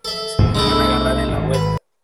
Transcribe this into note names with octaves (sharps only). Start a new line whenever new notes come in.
A4 E5
G2
C2 B2 G#3 A3 D4 E4
G#1
B4